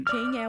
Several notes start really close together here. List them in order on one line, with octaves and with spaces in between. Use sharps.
F6 D5 D6 F#6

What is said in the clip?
uhum. quem é